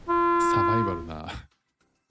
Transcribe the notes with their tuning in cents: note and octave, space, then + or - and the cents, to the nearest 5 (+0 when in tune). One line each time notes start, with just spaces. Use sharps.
F4 -35